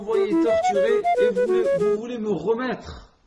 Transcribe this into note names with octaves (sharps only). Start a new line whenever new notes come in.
G4
E4
E5
F#5
C#5
G#4
F5
B4
B4
F#4
C#5
G#4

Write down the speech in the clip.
voyez torturé et vous voulez, vous voulez me remettre